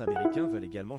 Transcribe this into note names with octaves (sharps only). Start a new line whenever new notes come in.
G#4
F#5
E4